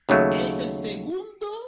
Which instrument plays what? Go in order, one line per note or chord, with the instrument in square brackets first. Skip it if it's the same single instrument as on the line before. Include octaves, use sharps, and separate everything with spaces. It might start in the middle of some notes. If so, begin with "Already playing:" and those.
[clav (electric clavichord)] D#2 C#3 F#3 A3